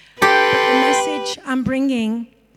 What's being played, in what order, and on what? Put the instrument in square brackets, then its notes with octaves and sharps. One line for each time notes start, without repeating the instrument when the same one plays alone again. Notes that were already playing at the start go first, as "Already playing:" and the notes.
[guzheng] G4 [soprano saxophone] A4 [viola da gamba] B4 [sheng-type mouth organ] G5 C6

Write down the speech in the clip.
But the message I'm bringing,